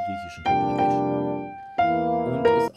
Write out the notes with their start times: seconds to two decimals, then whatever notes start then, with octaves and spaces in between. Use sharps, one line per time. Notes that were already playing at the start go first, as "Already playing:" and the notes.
Already playing: F5
0.46 F2 C3 G3 A#3 D4 G5
0.78 G5
1.78 E2 E3 A#3 E4 F5
2.45 A#4